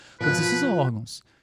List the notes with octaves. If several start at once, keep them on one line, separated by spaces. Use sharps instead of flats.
B2 F3 F4 A#4 B4 F#6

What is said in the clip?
todos esses órgãos.